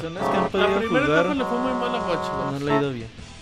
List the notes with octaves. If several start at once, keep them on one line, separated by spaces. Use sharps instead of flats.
G#2 C#3 F#3 A3 G4
A3 G#4
D6
F#3 G#3
A2 A3 A4 A#5